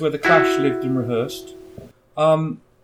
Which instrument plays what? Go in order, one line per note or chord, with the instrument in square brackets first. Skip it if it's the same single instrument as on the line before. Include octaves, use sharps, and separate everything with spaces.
[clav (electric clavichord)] E4 F#4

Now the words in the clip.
where the Clash lived and rehearsed. Um,